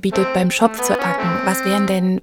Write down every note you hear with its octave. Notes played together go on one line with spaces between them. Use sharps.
A3 C4
A3
B3
C#4
A3 C4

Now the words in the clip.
bietet, beim Schopf zu packen, was wären denn